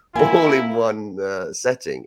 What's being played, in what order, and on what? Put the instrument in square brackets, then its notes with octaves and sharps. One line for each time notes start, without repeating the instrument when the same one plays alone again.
[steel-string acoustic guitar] A#3 F4 A4 [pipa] C4 G#5 [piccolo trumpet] E4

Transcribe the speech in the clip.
all in one uh, setting.